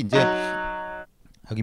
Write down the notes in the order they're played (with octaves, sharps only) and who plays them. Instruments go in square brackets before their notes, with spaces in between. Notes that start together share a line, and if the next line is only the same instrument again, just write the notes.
[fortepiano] F#3 D#4